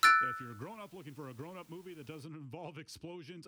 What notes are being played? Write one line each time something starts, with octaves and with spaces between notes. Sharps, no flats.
E6 F#6 A6 D7